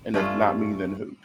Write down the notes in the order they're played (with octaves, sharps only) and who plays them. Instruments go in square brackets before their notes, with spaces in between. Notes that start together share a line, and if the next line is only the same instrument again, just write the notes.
[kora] G2 A3 C#4 F4